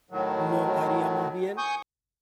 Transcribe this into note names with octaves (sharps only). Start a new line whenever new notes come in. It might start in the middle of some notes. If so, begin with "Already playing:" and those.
A2 D#3 F#3
G#5 C#6 D#6 G6